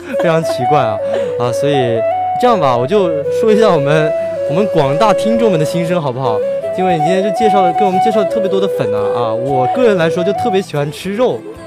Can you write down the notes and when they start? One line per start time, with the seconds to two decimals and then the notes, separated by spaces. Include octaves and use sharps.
0.13 C#5
0.25 E5
0.42 E5
0.61 F#5
0.81 E5
0.99 C#5
1.24 B4
1.49 C#5
1.74 F#5
1.81 E5
1.88 C#5
1.96 E5
2.11 F#5
2.48 C#5
2.74 E5
2.91 E5
2.99 C#5
3.24 B4
3.48 B4
3.74 C#5
3.98 E5
4.36 C#5
6.24 B4
6.43 C#5
6.62 E5
6.80 F#5
6.98 F#5
7.07 E5
7.14 C#5
7.22 E5
7.36 F#5
7.74 F#5
7.92 F#5
8.12 E5
8.30 C#5
8.49 B4
9.24 C#5
9.49 F#5
9.74 C#5
9.98 B4
10.17 E5
10.36 F#5